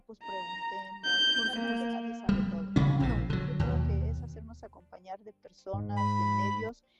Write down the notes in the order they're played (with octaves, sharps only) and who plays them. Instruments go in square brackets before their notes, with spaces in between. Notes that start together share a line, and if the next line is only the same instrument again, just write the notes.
[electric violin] A#5
G6
A#3
[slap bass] G3
C#3 C#4
A#1 A2 C3
D3 F#3
D#2 B2
[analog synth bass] G#2
[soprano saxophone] B5